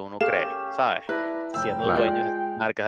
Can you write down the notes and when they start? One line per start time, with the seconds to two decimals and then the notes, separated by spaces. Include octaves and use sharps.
0.21 C#4 G4 A4 A#4 F5 E7
1.09 E4 B4 D5 A5 A#5
1.54 F1 G5 E6
1.96 G#3 F4 D5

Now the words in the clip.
uno cree, ¿sabes? Siendo dueños de marcas